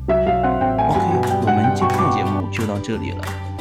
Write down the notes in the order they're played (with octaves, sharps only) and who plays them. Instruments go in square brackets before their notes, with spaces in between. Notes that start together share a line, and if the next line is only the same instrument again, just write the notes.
[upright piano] F#3 E5
F#3 F5
C4 F#5
C4 G5
A3 G#5
F#3 G#5
B2 G#5
G3 G5
B2 F#5
G3 G5
B2 C#6
B2 D6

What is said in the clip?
OK，我们今天的节目就到这里了。